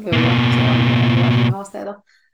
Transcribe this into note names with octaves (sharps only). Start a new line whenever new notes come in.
B2 A#3